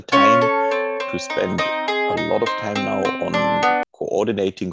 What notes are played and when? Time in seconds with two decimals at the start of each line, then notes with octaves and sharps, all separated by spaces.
0.12 C#4 F4 C#5
0.41 A4
0.71 C4
1.00 C4
1.30 D#4
1.58 C4 D#4 D#5
1.88 G#4
2.17 D#4
2.46 C4
2.76 C4
3.05 C4
3.34 D4
3.63 B3